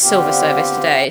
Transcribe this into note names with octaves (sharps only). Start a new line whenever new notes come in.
D3 B3 C4 F4 G4